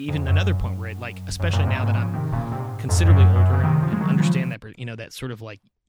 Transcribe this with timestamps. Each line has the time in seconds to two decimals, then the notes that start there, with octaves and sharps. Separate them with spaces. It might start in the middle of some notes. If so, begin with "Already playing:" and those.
0.08 F2 G#2
0.27 F#2
1.40 F#2
1.53 F#2 A#2
1.67 G#2 C3
1.81 A#2 C#3
1.95 C#3 F3
2.14 C3 D#3
2.32 A#2 C#3
2.52 G#2 C3
2.89 F2 G#2
3.07 F#2
3.36 F#2
3.53 C#3
3.63 C3 D#3
3.82 C#3 F3
3.93 G#3
4.01 D#3 F#3
4.21 C#3 F3